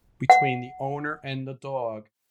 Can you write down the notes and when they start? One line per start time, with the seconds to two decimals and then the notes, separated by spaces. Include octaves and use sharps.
0.30 F#5